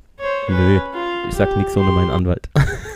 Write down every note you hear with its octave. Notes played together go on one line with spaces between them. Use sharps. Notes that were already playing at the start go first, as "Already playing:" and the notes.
C5 C#5
C#4 B4
F4
G4
G4 C6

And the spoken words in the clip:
Nö, ich sag nix ohne meinen Anwalt.